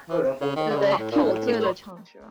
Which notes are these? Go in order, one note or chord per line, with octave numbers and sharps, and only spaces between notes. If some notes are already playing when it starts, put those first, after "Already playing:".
E3
C#3
D#3
D3
C#3
A2
A#2
A2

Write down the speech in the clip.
个人风格。对对哦陶醉的唱是吧？